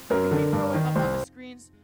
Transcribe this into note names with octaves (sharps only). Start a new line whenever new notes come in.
F#2 A#4
D3
G2
D#3
C2 C5